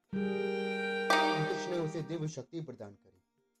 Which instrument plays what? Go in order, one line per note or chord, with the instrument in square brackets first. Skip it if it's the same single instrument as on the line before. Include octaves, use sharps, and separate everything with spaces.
[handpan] G3 G#4 [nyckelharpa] A#4 G5
[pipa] D#4 G4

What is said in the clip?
श्री कृष्ण ने उसे दिव्य शक्ति प्रदान करी